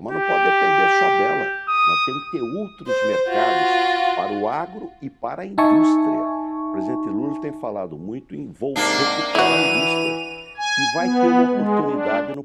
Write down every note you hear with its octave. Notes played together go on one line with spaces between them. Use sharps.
G4
D#6
C5
F4 F#4
D#4 E5 G#5 A5 C#6
G#2 C3 A#3 D4
E3 E4 F#4 D#7 F7
G#5
B3
G#3
D4